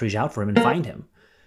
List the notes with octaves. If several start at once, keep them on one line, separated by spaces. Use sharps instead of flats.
A#3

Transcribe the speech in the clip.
reach out for him and find him,